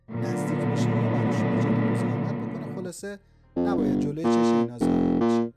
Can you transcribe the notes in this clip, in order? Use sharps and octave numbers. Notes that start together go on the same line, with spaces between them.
A#2 D3 F#3 A3 B3
F2
G1
A#2
F1
A#2